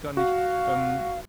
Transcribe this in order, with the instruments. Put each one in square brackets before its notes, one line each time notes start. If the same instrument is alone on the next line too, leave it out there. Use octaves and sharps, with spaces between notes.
[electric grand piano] F#4 [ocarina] F5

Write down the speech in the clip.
gar nicht, ähm,